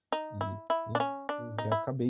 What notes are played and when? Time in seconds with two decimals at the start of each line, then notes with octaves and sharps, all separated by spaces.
0.12 D#4
0.41 E4
0.70 E4
0.95 D4
1.00 C#4
1.29 D4
1.58 D#4
1.72 E4